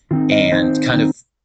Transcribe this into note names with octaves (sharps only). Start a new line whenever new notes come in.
D#3 C4 D#4 F4
D#5
D#3 C4 D#4 C5
D#3 C4 D#4